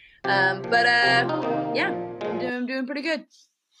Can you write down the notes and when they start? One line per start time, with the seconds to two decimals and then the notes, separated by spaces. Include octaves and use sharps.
0.24 C3 F3 G4
0.64 A#2 F3
1.02 C3 F3 G4
1.16 F4
1.29 D#4
1.42 C3 D#3 A#3
1.82 A#2 F3
2.21 A#2 F3 G#3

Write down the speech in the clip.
Um, but uh, yeah, I'm doing, I'm doing pretty good.